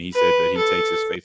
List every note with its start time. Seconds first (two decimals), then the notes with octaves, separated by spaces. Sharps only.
0.14 B4
0.57 A4